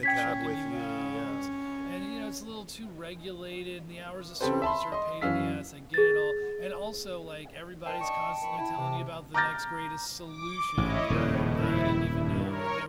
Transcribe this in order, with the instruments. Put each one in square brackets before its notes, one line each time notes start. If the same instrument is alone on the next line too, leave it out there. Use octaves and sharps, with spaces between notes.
[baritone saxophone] C#4 [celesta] G5 G#6 B6
[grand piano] C#3 C4 G4 A4 B4 C5
E5 A5 B5 C6
D#5 C6
F#2 E3 C#4 F5 E6 B6
[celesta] G#4 A6
[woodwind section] D#4 A#4 C5 [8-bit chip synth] G5 A5
[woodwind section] D4 D#5 C#6
D#3 B5 C#6
E4
C3
[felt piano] A#5 D6 F6 G6 A6 A#6
[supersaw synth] D6
[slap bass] A1 G#2 [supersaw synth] E4 C#5 D#5
[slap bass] D#1 F2 C#3 [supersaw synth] A2
[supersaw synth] E4
G2
A#4 C#5